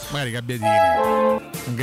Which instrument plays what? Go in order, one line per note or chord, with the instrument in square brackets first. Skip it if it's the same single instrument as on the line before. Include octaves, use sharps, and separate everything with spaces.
[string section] E5 [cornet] G#5
[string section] A3 [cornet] C5